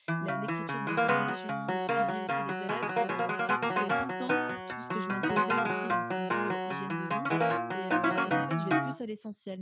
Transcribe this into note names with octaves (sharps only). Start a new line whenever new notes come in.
E3
C#3
E3
C#3
E3 G#3
A#3
C#3 G#3 B3
F#3
C#3
F#3
C#3 A#3
F#3
C#3 A#3
F#3
B2 G#3
G#3
F#3
A#3
B2 G#3
A#3
F#3 G#3
A#3
B2 G#3 B3
A#3
F#3
G#3 B3
B2 A#3 C#4
F#3
B2 B3 D#4
F#3
B2
F#3
B2
B3 D#4
F#3
G#3 B3
B2 G#3
A#3
F#3 G#3
A#2
F#3
A#2 G#3
F#3
C#3
E3
C#3 G#3
C#4
E3 G#3 B3
A#3 C#4
A#2
F#3
A#2 B3 D#4
C#4 E4
F#3
A#3 C#4
C#3 B3 D#4
E3
C#3 D#4 F#4